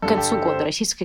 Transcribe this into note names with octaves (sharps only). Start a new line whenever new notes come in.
G2 D3 G3 A4
G4
A4
C5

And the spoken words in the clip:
к концу года российская